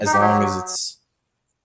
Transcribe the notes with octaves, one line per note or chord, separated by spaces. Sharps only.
D#4
G4
F#3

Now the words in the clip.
as long as it's